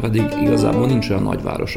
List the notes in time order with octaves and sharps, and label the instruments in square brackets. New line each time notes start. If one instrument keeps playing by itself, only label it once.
[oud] D4
D4
C#4
C4
B3
A3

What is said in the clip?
pedig igazából nincs olyan nagyváros,